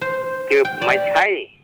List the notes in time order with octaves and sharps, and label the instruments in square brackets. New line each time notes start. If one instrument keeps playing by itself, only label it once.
[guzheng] C5
G5
D5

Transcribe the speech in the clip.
จือไม่ใช่